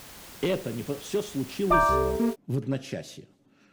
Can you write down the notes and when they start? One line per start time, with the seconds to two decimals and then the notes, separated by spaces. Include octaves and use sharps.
1.70 D#1 D5 E5 A#5 G6
1.89 C2 G4 A4
2.20 A#3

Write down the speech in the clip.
Это не... Все случилось в одночасье.